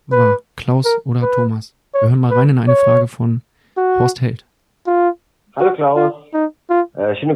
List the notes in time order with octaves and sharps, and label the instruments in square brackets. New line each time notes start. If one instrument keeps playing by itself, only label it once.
[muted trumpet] B4
A#4
B4
C#5
B4
C#5
F#4
F4
F#4
F4
D#4
F4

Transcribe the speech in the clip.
war, Klaus oder Thomas. Wir hören mal rein in eine Frage von Horst Held. Hallo Klaus, äh, schöne